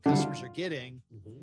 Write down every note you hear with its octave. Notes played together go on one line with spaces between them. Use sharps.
D3
G3
F4